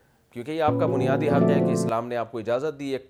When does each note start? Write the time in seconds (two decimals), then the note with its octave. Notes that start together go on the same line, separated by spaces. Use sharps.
0.68 A#2 C#4 B4
0.84 F3 F#4
1.02 D3 A#3
1.28 A#2 F3 C4 F#4 A4 D5
1.39 F3 A3 F#4 A4 E5
1.61 C5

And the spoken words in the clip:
کیونکہ یہ آپ کا بنیادی حق ہے کہ اسلام نے آپ کو اجازت دی ایک